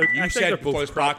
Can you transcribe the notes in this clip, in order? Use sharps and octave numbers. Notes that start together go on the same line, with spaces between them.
B6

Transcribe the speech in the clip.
Look, you think said before this crap.